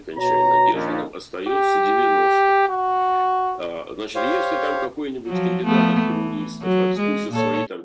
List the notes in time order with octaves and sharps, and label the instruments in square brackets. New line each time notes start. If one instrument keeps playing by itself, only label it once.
[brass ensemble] B2 F#4 C#5 A#5
A#1 D#2
[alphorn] G4
F#4
[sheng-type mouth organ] G4 C5 C#5 F5
[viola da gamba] F3 F#3
F3 A3 B3
E3
F#3
G#3
A#2 A4 C#5